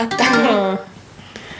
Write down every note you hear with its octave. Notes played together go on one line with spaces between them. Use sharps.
G4
D5
C5
A#4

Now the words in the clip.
Että... Joo.